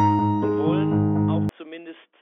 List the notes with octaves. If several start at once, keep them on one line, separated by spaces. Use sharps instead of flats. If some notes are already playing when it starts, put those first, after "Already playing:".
Already playing: G#2 A#5
G#2
G#3
D#3
G#2
G#2